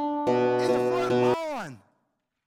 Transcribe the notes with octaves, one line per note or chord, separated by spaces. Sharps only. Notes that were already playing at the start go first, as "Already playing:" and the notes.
Already playing: D4
B2
B2
B2